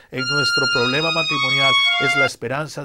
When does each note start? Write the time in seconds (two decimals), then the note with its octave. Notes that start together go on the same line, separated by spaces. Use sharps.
0.18 F6
0.74 D#6
1.29 C#6
1.85 F5